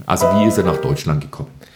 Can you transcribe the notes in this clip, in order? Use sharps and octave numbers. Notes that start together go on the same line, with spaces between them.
B4 D#5 E5 B5
G4 A#4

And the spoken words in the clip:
Also wie ist er nach Deutschland gekommen?